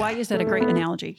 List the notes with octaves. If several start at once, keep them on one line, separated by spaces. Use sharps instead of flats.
A3
A3
B3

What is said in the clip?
Why is that a great analogy?